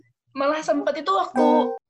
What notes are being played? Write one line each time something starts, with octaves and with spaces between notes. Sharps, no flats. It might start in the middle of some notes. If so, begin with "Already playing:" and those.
B3 A#4 C5 G5